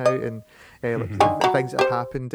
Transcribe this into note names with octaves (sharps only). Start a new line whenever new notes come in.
D#5
D3 D#3 G#5
F#3 B5
G4 C5